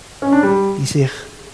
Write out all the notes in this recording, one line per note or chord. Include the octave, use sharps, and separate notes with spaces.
C#4
D4
G3